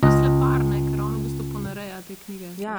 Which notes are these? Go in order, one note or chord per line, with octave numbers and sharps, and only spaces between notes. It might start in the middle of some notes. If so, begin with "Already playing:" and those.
C#2 D#5